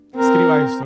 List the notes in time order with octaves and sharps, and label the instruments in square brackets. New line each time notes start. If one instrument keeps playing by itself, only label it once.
[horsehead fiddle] C4 [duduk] A#4